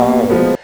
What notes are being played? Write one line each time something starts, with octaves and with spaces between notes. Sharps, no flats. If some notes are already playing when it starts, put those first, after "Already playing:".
Already playing: B2 G3 A#3
F3 G#3 B3